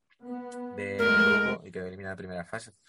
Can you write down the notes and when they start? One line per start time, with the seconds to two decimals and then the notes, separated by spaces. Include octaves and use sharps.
0.25 B3
0.99 E2 G#3 A3 A#4